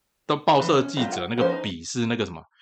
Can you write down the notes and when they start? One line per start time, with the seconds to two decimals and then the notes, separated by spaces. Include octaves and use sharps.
0.60 E3
0.73 C#4
0.97 F#3 F4 G4
1.12 F#5
1.38 F3 B3 C#4 C5
1.49 D#4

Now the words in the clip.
都报社记者那个笔是那个什么